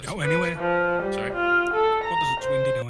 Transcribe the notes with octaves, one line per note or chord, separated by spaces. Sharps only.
B4
F3
G3
F4
A4
A#5
C5